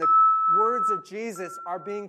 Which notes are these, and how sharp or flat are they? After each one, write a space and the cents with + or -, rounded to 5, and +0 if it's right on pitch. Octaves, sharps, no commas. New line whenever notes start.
E6 -20
E6 +45